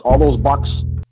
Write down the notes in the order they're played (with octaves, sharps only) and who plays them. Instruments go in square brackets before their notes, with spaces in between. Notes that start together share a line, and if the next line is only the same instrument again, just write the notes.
[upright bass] B1 E2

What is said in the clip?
all those bucks